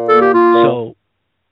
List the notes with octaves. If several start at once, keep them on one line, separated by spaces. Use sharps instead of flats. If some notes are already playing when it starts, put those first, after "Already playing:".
Already playing: A#2
A#3 A4
G4
A#3 F4
A#2